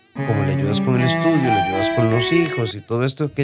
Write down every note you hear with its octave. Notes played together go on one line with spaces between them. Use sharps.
C#3
G3
E3
G5
E4
F#4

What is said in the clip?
como le ayudas con el estudio, le ayudas con los hijos y todo esto que